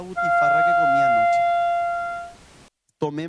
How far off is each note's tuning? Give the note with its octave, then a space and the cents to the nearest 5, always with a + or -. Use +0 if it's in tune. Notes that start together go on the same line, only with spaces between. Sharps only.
F5 -15